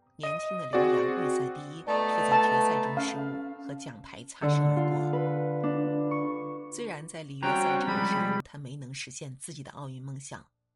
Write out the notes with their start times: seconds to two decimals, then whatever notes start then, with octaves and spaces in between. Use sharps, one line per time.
0.23 D#5 D#7
0.73 C4 F#4 G#4 D5
1.87 A3 B3 D#4 D5
2.32 A5
2.97 C#4 F5
4.42 D3
4.76 F4
5.13 B4
5.63 D4
6.11 C#6
7.43 G3 C4 C#4 F#4 F#5 G5 A#5
7.88 F3 G3 G#3 B5